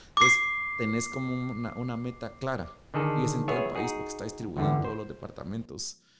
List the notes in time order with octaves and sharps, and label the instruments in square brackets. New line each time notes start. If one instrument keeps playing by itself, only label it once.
[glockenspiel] D6 C7
[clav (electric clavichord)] D3 D#3 G#4 A4
B3 F4 G#4 C#5 E5 G#5
D#4 F#4 G#4
G1 E2 D3
C5